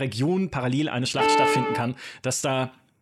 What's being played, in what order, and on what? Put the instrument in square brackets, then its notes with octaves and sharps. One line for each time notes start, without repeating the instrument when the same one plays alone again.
[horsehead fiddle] D4 A4